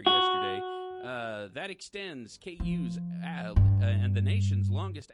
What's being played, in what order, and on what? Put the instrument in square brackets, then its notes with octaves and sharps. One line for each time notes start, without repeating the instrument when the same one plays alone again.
[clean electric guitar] F#4
[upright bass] F3
G2